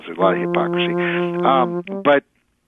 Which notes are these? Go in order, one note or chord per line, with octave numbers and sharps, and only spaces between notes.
F3
G3